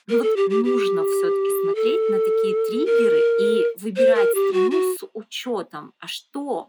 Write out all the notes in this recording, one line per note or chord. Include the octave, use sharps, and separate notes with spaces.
A#4
A4
G4
G4
G4
A4
A#4
C5
A#4
G4
F#4
F#4